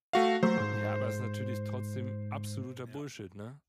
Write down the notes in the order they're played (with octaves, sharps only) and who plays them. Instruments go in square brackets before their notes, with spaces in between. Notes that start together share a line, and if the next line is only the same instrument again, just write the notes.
[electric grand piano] A3 F#4 F5
[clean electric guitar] F#3 A3 [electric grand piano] C5
[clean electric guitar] D#2 G#2